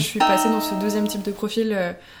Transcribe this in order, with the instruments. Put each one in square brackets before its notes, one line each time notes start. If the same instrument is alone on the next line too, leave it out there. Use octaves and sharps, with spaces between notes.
[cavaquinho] D#4 E5 G5